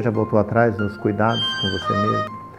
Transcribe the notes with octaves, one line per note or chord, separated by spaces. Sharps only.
G6
D#5